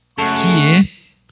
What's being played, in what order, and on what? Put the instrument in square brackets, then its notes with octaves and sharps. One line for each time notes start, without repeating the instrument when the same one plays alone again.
[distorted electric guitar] F#2 [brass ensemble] C#3 G#3 A3 [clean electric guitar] A4 [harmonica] F#5 C#6